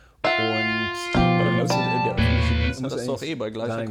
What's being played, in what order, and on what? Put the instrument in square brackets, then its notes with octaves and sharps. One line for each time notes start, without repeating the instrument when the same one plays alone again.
[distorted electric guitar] F4 [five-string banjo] E5 F#5
[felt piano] B2 F3 [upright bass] B3 D#4 [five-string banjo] G4 F5
[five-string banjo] G3 [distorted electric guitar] A5
[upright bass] D#2 A2 [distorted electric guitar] B4 C#5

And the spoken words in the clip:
Und Weil muss- öffn- der öffentliche Dienst hat muss das doch eh bei gleicher sagen, Das